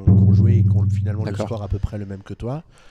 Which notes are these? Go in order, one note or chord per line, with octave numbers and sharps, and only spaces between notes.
G2 A#2 F#3 G3